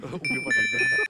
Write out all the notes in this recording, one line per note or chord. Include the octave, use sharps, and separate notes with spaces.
D7
A6
D#7